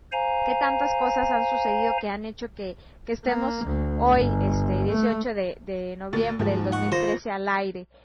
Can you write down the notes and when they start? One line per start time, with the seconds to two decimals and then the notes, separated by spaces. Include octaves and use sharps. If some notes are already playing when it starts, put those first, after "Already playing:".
0.12 C5 F5 G#5 A#5
3.25 A#3
3.65 D2
4.15 G1
4.91 A3
6.13 D2 A#2 A6
6.39 D#2 G#2 F3
6.72 F#5 C#6
6.92 G#1 F4 C5 A#6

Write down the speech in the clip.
qué tantas cosas han sucedido que han hecho que, que estemos hoy, este 18 de, de, noviembre del 2013 al aire,